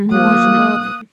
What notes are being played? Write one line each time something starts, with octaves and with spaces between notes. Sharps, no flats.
A#3 D#6 F#6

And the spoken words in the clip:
Боже, ну...